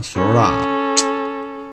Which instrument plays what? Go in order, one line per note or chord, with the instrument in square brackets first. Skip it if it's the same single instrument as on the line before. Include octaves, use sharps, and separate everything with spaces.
[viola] C#4 A4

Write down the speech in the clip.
岁数大了，